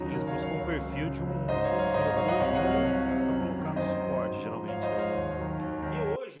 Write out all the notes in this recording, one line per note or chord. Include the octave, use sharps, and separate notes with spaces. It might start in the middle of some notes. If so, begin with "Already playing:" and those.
Already playing: D#2 C#3 F#3 D#4 F#4
D#2 F#4 A#4
C#5 F5
C#3 F#3
C#5 F5
C#2
C#3 F#3
C#2
C#3 F#3
G#2 C5 D#5
C#5 F5
F#3
C#5 F5
G#2 C5 D#5
C#5 F5
F#3 C#5 F5
D#5 F#5
C2 C#5 F5
D#5 F#5
C3 F#3
C#5 F5
C2 C#5 F5
C3 F#3
F#2
D#3 F#3
F#2 C5 D#5
D#3 F#3
G#2
F3 G#3
G#2 C#5 F5
C5 D#5
F3 G#3
C#5 F5
D#2
D#3 F#3
D#2
D#3 F#3